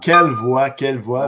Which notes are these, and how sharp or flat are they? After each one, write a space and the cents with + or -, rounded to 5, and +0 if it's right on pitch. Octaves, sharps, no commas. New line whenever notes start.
D#6 -45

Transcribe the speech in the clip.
quelle voix, quelle voix.